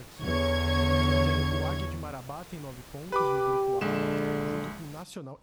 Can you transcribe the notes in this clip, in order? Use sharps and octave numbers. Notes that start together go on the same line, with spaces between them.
E2 D3 C#5 C#6 G#6
G4 B4 B5 D6
A#1 D3 G#3 E7